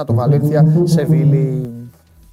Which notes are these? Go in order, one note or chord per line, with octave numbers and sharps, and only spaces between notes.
A#2
D3
D3
D#3
F3
E3
D#3
D3